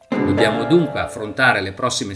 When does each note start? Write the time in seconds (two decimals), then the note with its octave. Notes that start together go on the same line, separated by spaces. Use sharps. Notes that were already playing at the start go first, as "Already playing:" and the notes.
0.12 B2 D3 F3 G#3 B3 C4
0.37 A4 C5 D5 E5 F5 G#5